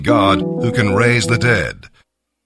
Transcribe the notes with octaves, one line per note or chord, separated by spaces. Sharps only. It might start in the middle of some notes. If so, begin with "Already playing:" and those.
D4
F#3
E3
B3
B3
B3
B3
E3
E3